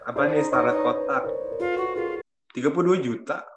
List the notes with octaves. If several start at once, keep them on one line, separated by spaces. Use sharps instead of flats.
D4 C5 D5
D#4
D#4 B4 C#5
D#4
B4 C#5
A#4 C5
A#4
F4 A4 B4
F#4
F4 G#4 A#4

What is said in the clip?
Apa nih Starlet kotak? 32 juta.